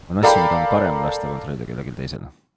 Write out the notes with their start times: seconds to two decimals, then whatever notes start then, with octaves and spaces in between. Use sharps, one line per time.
0.23 A4 A#4 D5 F5 G5 B5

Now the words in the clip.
on asju, mida on parem lasta kontrollida kellelgi teisel.